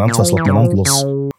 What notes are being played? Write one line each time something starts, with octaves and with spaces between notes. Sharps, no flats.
A#2
F3
E3
C3
C#3
F3
C#3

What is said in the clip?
hand vast, laat mijn hand los.